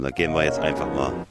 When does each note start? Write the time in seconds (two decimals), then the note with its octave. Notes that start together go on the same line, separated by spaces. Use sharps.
0.12 F5
0.17 B2 F#5
0.27 D#5
0.37 A#3 C#4 C#5
0.47 A#4
0.57 C#3 G#4
0.76 F3 B3 D#4 F#4
0.96 F2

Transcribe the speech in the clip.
Da gehen wir jetzt einfach mal